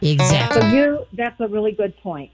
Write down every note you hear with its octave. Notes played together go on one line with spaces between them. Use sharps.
F#3
G3
A#3
D4
E4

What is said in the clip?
Exactly. So you, that's a really good point.